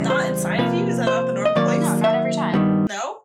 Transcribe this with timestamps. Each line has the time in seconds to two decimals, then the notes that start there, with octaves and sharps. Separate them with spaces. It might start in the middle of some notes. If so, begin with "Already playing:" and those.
Already playing: E2 C#3 E3 G3
0.10 C5
0.58 C3 F3 A#3 B4
1.07 C5
1.45 D#5
1.56 D#3 F#3 A#3 D5
2.04 E5
2.54 G2 D#3 G3 B3